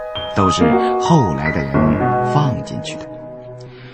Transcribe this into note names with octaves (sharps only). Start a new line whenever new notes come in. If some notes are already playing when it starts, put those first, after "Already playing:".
G7
D#6
A#3
F#4
A#5
B6
G1
B2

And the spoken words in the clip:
都是后来的人放进去的。